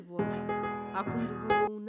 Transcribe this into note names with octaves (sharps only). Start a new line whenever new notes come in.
E2 B2 G#3
G#4
G#4
E2 B2
G#4